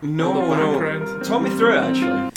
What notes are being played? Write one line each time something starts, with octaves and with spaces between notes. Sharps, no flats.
C4
F4
G3
A#4
A#4
C4
G3
C4
C4
F4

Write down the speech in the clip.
No, no. Talk me through it, actually.